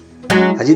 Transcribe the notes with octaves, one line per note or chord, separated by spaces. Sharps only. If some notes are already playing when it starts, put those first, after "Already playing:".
F#3 G#3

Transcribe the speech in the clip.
હજી